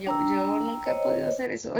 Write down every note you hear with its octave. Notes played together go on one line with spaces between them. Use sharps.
D4 G5 A#5 E6
C5 C#5 D#5